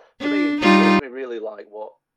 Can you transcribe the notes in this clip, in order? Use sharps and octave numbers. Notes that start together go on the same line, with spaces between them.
D4
G3 D#4 F4